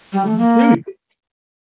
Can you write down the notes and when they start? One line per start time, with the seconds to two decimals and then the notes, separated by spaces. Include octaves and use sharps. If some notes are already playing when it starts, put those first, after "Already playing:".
0.13 G3
0.25 A3
0.38 A#3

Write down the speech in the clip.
What are you doing?